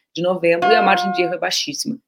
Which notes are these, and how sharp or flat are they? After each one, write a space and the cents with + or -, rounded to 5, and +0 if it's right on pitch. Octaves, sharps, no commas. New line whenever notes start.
F4 +35